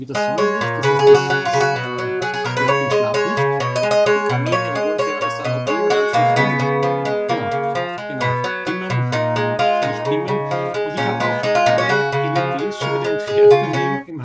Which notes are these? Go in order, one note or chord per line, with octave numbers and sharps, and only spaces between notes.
G#3 D#5
G#3 C#5
A#2
C#3 B4
G#4
F#3
F#4
F#3 F#4
F4
C#3
F#4
B2
F#3
F#3 G#4
G#4
B2 A#4
B4
C#3 C#5
G#3 D#5
G#3 C#5
C#3
B2 C#5
D#5
G#3
D#5
G#3 C#5
B2
D#5
A#2 C#5
G#3 D#5
G#3 C#5
A#2 C#5
B2 D#5
G#3 C#5
G#3 F#4
B2 A#3
C#3 B3
C#3
F3
G#3
C#3 A#3
C#3
F3
G#3
B2 B3
F#3
F#3
B2
A#2 D#4
G#3
G#3 F4
A#2 D#4
C#3
C#3
F3
G#3
A#2 C#4
G#3 B3
G#3 D#4
F4
A#2 D#4
C#4
C#3 F#4
C#3
F3
G#3
C#3 A#4
G#3
G#3 G#4
C#3 F4
C#3 C#4